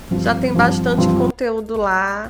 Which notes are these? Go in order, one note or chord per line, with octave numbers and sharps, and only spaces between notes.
G2 F3 C4 F4
G2 F3 C4 F4
G2 F3 C4 F4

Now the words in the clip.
já tem bastante conteúdo lá.